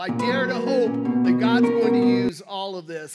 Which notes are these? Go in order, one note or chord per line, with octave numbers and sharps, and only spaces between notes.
A#2
B4
F#3
A#3
C#4
A#2
B2
B2
A#3
C#4 A#4
B2
B2